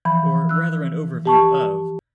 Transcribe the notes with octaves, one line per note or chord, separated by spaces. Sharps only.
E3 F3 B5
E6 F#6
G4 A5 C#6